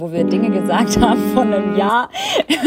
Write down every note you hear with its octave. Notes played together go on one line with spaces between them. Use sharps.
G3 G#3 B3 D4 F#4
G3 B3 D4 F#4